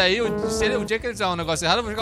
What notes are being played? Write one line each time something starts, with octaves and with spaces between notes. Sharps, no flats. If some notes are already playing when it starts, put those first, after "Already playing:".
D#3 G#3
D#2 A3
D#3 G#3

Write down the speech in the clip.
Aí, o- se ele, o dia que ele fizer um negócio errado, eu vou jogar